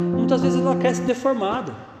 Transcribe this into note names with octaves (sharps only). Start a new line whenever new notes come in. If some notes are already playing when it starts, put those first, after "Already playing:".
Already playing: F3
C4
F3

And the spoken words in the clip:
muitas vezes, ela cresce deformada.